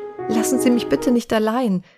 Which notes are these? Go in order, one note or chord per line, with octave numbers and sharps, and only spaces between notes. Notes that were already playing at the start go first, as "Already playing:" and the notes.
Already playing: G#4
F#4
D#4
G#4
G#4
A#4